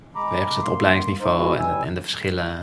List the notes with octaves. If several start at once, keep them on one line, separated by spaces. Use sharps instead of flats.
G#3 A#5 B5 D6
A#3 C6
D#4 C5
G#3 B3 E4 F#4
D#2 E3 G3 G#5 E6